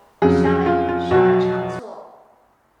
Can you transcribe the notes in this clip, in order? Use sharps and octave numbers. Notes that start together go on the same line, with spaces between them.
F2 C#3 F#3 G#4
G#4
F4
F4
B2 F#4
F#3